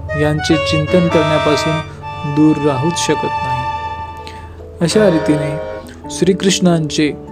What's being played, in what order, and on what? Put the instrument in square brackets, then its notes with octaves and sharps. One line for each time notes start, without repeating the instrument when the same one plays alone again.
[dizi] D#5
F#5
C#5
[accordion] A2 [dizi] C#5
[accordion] D#4 D6 [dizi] E5
[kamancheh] D5 A5
[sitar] G#2 D#3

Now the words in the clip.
यांचे चिंतन करण्यापासून दूर राहूच शकत नाही. अशा रीतीने श्रीकृष्णांचे